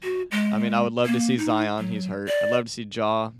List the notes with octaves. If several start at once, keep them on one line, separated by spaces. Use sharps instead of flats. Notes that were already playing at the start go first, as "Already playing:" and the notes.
F#4
G#3
A#3
D#4
F#3
D5